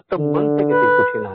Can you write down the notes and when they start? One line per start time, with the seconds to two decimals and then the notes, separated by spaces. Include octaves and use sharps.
0.18 D3
0.69 B4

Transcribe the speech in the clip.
तक मन से किसी को कुछ ना